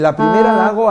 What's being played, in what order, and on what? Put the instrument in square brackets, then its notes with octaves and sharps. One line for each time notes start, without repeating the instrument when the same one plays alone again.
[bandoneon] A3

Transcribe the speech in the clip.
la primera la hago